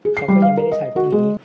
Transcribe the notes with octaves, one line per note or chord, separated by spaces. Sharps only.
G#4
C7
G3
F5
A#4
D#5
F#4
G#3